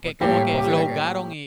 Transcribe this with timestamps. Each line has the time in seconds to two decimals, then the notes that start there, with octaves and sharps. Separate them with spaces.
0.21 A2 G3 A#3 G4
0.58 G4